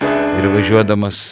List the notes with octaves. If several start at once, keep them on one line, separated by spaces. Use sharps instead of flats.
C#2 D4 G#4 B4 E5